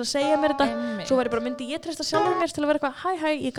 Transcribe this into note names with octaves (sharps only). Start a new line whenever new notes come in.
C#4
D4
G#4
F#4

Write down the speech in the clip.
að segja mér þetta. Einmitt. svo væri bara myndi ég treysta sjálfur mér til að vera eitthvað hæ hæ, ég